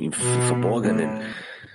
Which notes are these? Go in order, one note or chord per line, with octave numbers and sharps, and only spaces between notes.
B2
A2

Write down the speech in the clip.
in Verborgenen